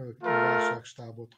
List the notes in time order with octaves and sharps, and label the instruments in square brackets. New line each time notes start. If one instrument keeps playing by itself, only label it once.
[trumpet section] A3 F4 A#4